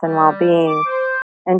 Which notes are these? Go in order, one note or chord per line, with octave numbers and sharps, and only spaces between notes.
G3
D6
C5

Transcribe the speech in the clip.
and well being, and